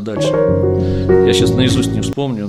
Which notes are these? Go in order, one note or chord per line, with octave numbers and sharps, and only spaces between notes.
D#3 C#5
C5
A#4 C#5
F#1
F#4
F#2
F#3 F#4 A#4
A1
A1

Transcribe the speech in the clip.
дальше. Я сейчас наизусть не вспомню,